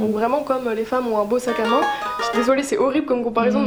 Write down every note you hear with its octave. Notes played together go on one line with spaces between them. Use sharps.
D#4 D5
A#4 C#5 D6
C#5 G#5
B4 D#5
A#4 D5 F5
G#4 A#4 D#5 A#5